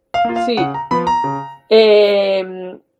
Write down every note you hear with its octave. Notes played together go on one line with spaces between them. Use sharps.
F5
A#3 F4
F5
C#3 F#5
A#5
F3 B3 F4 B5
A#5
C#3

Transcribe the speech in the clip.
sí. Eh,